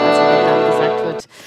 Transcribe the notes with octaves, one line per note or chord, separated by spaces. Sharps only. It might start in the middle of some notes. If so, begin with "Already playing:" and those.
Already playing: B2 A3 D4